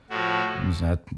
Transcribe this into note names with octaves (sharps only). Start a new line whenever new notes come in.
A2 F3 F#4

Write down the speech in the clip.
не знаю,